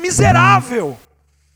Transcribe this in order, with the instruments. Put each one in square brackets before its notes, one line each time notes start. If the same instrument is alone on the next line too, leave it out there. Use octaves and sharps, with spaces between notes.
[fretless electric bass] C3
G2
B2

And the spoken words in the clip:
miserável.